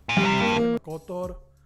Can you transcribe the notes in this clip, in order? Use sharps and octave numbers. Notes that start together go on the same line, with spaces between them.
A#2
G3
C3
G2 A#3
A#3